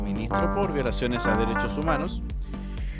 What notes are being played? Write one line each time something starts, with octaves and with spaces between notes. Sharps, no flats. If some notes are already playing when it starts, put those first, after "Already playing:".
Already playing: G2
G2 G3
F4
G2 G3 D4
D4
C4